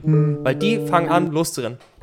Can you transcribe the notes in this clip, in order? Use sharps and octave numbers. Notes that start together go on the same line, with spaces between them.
D#3
D3 A4
A#4
D#4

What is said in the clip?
Hm. Weil die fangen an, loszurennen